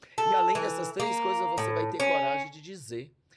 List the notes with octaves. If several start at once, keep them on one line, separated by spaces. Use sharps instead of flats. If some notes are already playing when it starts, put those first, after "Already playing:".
A4
E3
A#3
A2
C#4